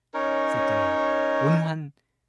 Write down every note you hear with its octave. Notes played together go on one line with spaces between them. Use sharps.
C#4 D#4 A#4 C#5